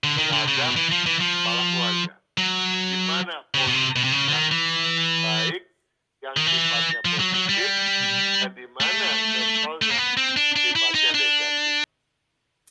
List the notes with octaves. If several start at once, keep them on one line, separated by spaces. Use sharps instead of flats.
D3
D#3
D3
C#3
C3
B2
E3
F3
E3
F3
F#3
C#3
B2
C3
B2
C3
C#3
D3
D#3
E3
D#3
E3
F3
F#3
F#3
G3
A3
A3
A#3
B3
C4
D4
D4
E4
D#4
D4